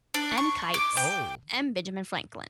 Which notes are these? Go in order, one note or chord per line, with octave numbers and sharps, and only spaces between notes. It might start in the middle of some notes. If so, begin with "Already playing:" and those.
D4
C#6
D6
G5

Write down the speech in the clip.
and kites Oh, and Benjamin Franklin.